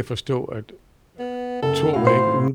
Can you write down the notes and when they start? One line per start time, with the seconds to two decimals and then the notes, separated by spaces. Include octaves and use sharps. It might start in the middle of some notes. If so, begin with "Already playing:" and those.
1.19 B3
1.63 F#1 A4
1.93 A2 F#4 F5
2.07 C5